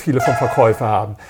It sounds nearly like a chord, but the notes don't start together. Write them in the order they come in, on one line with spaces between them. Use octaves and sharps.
F5 E5 G#5